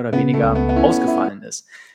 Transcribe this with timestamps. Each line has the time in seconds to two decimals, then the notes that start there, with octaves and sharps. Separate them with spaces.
0.13 C#3 B3
0.34 A3
0.44 C#2
0.55 B3
0.69 B3
0.76 C#4 E4
1.08 E4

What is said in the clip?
oder weniger ausgefallen ist.